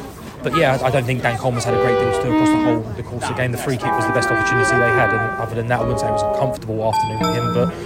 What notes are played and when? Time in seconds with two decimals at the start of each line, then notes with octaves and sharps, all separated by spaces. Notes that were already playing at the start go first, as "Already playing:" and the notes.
1.66 G4 B4
2.27 D#4
3.82 E3 G4 B5
5.77 G#3 C#4 D#5
6.93 A5
7.21 F3 E6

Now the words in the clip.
but yeah, I don't think Dan Coleman's had a great deal to do across the whole the course of the game. The free kick was the best opportunity they had, and other than that, I wouldn't say it was a comfortable afternoon for him. But,